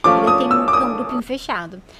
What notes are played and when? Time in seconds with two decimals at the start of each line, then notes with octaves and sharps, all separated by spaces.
0.04 F3 A3 C#4 F4 D6
0.27 D#6
0.51 E6
0.68 D6
0.73 D#6